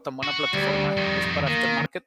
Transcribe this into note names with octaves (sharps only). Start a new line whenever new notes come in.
F#4
D2 G3
F2 D#3
D#3 A#3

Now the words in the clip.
Tan buena plataforma es para aftermarket.